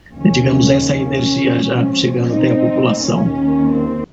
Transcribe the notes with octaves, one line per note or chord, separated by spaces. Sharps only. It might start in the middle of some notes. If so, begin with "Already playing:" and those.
D#2 C#3 F3 C#4
C#4
G#2 F3 C4
C4 D#4
D#2 D#3 A#3 C#4
C4